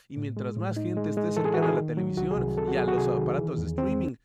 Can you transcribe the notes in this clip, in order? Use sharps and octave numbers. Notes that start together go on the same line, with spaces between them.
A2
G#3
A2
D#4
G#3
G#3
E3 A4
G#4
F#4
E3 G#4
D#3
F#3
C2 F#4
G#4
C2
C3 A4
F#4
F#3 G#4
F#4
C3 G#4
D#3
E3
E2
C4